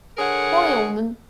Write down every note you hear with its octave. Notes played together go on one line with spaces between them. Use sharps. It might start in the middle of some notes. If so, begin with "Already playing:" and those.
D3 G#4 A#4 C#5 F#5